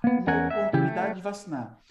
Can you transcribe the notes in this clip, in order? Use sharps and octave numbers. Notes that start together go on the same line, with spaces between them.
A#3 B3
E2 C#4 A#4 F#5 G#5
E5
C#3 E3 E4 G4
A3